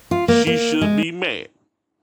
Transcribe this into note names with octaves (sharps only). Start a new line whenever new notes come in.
F4
A#3
A#3
G#3